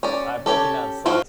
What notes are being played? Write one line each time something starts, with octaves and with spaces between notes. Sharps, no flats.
C#4 D5
C#4 G4 A4
F3 C4 F#4 C5 F5